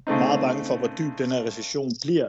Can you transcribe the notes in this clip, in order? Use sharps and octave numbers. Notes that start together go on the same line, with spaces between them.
C#3 A3 C4 D#4